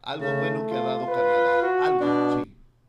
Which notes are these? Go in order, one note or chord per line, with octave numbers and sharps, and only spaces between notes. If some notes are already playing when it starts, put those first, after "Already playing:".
C#3 A3
F4
B4
F#4
B2 D4